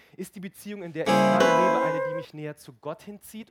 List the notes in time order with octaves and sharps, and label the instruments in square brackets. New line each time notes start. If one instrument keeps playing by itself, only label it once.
[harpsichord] C#3 G3 G#4 [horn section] A#3 E4 [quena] C5
[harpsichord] C#4 [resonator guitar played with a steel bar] B4